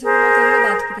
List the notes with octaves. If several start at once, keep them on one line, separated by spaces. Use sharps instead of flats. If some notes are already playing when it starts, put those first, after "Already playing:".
G#4 A#4 C5